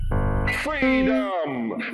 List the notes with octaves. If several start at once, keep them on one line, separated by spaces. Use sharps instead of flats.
G1
B6
C4